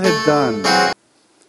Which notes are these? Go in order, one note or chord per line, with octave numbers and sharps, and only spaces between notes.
A3 A4
C#3 E3 F#3 C4 E4 F#4